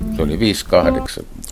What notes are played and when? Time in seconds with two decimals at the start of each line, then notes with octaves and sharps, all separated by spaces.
0.01 A3
0.20 C#4 D4
0.83 D2 D3 C4